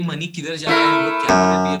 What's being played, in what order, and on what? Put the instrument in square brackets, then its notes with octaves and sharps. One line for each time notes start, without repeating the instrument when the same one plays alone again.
[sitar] A3 E4 A#4
[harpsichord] F#2